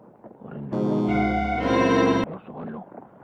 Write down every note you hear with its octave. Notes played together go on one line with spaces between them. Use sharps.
G#2 B2 F3 G#3
C#2 F5 F#5
C#2 A#2 F#3 A3 C4 E4 A#4 C5